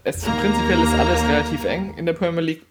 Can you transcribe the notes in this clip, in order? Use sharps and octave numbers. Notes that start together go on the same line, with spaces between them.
D#2 A#3 A#5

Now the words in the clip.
Es, prinzipiell ist alles relativ eng in der Premier League.